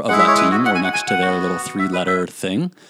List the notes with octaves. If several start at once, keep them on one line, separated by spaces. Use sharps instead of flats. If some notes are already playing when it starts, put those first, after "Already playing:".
G#3 E4 F#5
E5
C#5
B4
F#4
F#5
G#5
F#5
G#5
F#5
B3 F#4
E5
B4
E5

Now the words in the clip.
of that team or next to their little three letter thing.